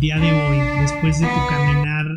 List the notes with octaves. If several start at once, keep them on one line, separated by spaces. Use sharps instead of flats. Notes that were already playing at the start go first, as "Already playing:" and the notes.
D4
B3